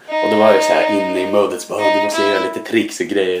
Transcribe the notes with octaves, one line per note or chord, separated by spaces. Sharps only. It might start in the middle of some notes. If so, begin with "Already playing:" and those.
D#4
D#4
E4